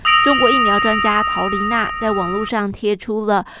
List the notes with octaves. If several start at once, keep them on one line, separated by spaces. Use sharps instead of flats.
D#6 E6 A#6 D7 F7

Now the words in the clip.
中国疫苗专家陶丽娜在网络上贴出了